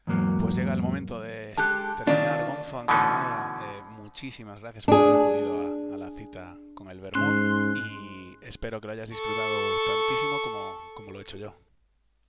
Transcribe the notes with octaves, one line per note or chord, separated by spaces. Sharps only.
E2 G#2 F#3 A#3
G#3 G4 A4 A5 F#6
D#3 C#4 D4 F4
B2 D3 E3 A3 C#4 D#4
D4 G#4
G#2 C#4 C6 F#6
A4 C#6